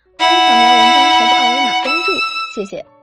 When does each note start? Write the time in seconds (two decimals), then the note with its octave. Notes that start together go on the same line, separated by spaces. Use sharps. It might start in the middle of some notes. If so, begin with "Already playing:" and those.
0.20 E4 F#5
1.85 E6